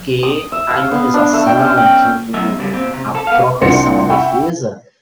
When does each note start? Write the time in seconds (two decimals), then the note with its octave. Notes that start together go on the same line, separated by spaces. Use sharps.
0.23 D#6
0.52 E5
0.71 F5
0.91 B3
1.14 D4
1.33 A3
1.46 G5
1.59 C#4
1.77 G5
2.34 B1 F#2 E5
2.59 C#3 G3
2.73 A#2 C4
2.93 C3
3.15 A4
3.27 B3 F5
3.61 C2 F3 D4 F#5 C6 C#7
4.09 E5 F#5 G5 B5 C#6 E6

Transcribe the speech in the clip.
que a imunização, que a proteção, a defesa,